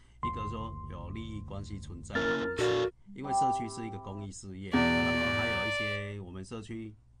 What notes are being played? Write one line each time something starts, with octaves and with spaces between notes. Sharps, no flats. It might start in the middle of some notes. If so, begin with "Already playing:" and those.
F#1 D2 C6
A#3 C#4 E4 A#4 F6 A6
A#2 D4 F#4 A4 D5 F5
C3 E4 G4
E2 B2 D5